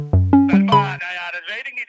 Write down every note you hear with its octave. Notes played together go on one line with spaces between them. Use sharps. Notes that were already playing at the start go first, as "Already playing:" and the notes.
Already playing: D3
F#2
C#4
G3
C#3 B5